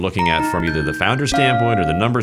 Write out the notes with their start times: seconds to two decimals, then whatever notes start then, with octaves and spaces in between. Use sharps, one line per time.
0.19 A#5
0.40 D#4
0.67 G6
1.32 C#4 F5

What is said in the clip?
looking at from either the founder standpoint or the number